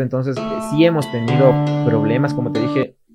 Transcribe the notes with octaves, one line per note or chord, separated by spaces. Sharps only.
A3
B5
D3
D4
D4